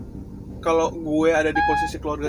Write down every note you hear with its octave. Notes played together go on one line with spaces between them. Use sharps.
G#5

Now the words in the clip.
kalau gue ada di posisi keluarga